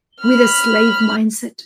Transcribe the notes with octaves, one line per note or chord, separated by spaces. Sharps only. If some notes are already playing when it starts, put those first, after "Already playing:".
B5 F6